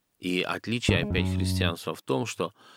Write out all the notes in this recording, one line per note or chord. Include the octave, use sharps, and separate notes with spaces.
G2
C#3
G#3
F2
F#2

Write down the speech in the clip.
И отличие опять христианства в том, что